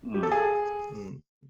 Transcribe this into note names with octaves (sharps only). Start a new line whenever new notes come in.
G4
A4
G#4